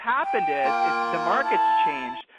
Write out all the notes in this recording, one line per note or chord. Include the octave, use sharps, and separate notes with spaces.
G5
A#3 F4
E4 A5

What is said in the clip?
happened is is the market's changed,